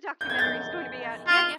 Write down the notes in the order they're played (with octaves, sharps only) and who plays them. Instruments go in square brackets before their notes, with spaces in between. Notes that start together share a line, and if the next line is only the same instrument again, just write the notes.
[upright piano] G6
G#6
G6 A6
[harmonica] F4